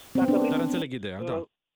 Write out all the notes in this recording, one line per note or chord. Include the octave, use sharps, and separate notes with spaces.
C4
B3
D4